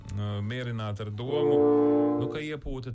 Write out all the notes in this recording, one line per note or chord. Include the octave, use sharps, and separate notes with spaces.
A#2 D3